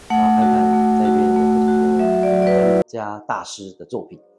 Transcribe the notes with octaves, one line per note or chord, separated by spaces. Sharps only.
A3 F#5
F#4
A3
F#4
A3
F#4
F#3 E5
D5
F#3
D5
B4
E4